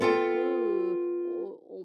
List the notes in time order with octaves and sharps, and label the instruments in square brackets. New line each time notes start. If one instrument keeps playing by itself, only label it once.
[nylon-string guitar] B3 F4 A4 G5